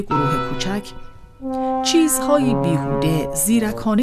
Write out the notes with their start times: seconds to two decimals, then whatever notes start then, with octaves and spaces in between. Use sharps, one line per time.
0.11 C3 F#4 B4 A#5 E6
1.42 C4
2.37 C#3
3.51 A#2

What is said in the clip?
گروه کوچک چیزهایی بیهوده زیرکانه